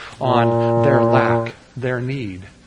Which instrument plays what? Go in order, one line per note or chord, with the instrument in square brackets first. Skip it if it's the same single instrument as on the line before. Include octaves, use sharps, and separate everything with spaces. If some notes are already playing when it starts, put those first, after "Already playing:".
[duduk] A#2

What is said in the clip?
on their lack, their need,